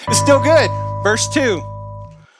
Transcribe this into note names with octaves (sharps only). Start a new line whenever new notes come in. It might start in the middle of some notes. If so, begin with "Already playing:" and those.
G#1 D5 B5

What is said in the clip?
It's still good. Verse 2.